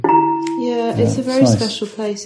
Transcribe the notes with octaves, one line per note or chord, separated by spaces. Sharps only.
E4 A#5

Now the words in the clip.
Yeah, it's a very it's nice. special place.